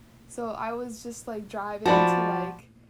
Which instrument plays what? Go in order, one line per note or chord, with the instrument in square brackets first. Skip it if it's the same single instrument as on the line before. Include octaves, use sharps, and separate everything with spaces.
[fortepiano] F3 D5 B5 [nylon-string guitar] F#4 [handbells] A5